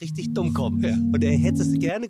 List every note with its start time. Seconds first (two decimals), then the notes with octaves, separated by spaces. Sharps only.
0.04 D#3
0.22 A#3
0.40 F#2
0.57 G3
0.75 A#3
0.93 A#3
1.11 F#2
1.29 D#3
1.46 C#4
1.64 C#4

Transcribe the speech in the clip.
richtig dumm kommen. Ja. Und er hätte es gerne,